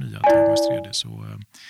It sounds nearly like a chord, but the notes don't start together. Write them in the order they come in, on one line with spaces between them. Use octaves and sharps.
G#5 D5 E4